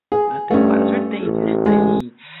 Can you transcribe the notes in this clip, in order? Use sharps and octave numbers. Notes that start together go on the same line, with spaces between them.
G#4
G2 A3 C#4
A1
G#3